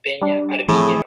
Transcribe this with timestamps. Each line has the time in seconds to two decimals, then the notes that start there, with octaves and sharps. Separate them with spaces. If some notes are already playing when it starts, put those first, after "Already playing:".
0.22 G3 D4
0.68 A2 E3 F3 A3 C4 G#4